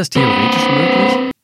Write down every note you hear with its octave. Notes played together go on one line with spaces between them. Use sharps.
C4 B4